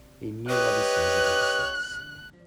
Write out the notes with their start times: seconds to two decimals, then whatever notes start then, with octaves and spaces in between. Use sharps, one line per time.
0.49 G4 B4 C#5 D#5 F#6